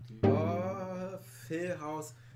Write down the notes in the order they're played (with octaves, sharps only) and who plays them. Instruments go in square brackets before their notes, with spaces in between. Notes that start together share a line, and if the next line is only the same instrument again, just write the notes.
[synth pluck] G#2 D3 G3 A#3 D#4 G4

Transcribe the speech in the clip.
oh, Phil House